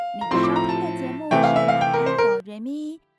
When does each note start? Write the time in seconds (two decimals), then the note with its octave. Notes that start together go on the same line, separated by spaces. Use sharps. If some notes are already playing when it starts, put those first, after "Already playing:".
Already playing: F5
0.21 A#5
0.31 A2 F3 C4 C6
0.43 D6
0.56 A#5
0.69 A5
1.31 C3 E3 A3 G5
1.43 F5
1.56 E5
1.68 F5
1.81 G5
1.94 A#4
2.06 C5
2.18 A#4